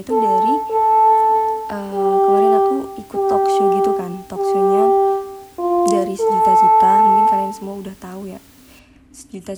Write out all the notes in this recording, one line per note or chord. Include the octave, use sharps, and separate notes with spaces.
A4
A4
G4
G4
G4
F4
A4